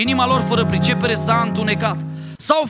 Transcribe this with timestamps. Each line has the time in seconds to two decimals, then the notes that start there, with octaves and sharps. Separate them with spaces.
0.05 F#2
0.30 D#3 G#3 C4
0.54 F#2
0.79 D#3 G#3 C4
1.03 F#2
1.28 D#3 G#3 C4
1.52 F#2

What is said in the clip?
inima lor fără pricepere s-a întunecat. S-au